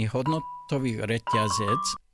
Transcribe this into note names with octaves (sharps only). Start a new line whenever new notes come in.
B5
B5
C6
C#6
D6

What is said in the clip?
hodnotový reťazec